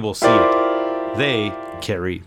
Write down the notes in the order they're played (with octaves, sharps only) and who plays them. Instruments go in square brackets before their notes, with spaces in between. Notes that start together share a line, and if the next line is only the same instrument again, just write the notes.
[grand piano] E4 F4 G4 A#4 C5 D5